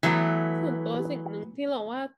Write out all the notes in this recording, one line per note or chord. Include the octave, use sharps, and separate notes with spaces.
E3 F#3 A3 B3